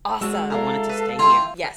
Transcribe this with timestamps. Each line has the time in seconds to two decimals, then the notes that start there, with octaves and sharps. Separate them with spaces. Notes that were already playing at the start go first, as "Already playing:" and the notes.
0.21 G#3 F#4 A5 E6
0.50 D4 E4 A4 F5 A#5
0.89 B4
1.19 E4 F4 G5 C6